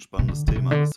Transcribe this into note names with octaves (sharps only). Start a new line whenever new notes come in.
C3
D3
D3
C3
D3